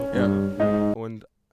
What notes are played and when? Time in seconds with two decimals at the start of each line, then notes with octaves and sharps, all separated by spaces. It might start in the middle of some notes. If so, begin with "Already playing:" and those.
Already playing: C#4
0.16 G2
0.59 G#2 D#4